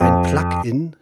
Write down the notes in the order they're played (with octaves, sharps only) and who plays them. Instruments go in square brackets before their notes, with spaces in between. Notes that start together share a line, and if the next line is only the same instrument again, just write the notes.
[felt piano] F2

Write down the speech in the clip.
ein Plugin